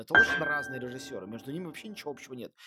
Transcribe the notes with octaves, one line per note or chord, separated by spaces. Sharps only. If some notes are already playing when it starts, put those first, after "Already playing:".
G6